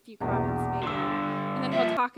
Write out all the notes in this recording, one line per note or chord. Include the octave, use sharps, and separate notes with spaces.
A#1 E2 B2
G2 D3 C6 E6
A#2 F3 E5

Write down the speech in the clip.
few comments maybe. And then we'll talk